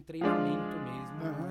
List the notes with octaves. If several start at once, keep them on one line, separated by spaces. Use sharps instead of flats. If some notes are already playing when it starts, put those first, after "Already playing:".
F3 G#3 D4 F4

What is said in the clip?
treinamento mesmo, uhum. não,